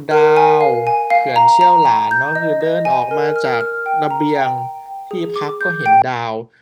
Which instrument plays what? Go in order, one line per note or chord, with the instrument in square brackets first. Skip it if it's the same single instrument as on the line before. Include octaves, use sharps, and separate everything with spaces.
[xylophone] A#4
G#5
F5
G#5
F5
A#5
A#5
A#5
G6
D#5
D#5
G#5
A#4
F6
F6
G5
A#5
G5
G5
G5
G#4
D6
G6
G5